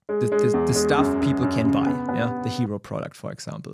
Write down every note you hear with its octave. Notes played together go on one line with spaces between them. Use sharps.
G#3
G#3
E2
G#3
F#2
F#2
F#2
C#3
B3
B3